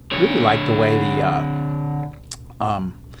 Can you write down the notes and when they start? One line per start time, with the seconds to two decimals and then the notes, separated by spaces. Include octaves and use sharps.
0.12 D3 C#5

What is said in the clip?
really like the way the uh, um,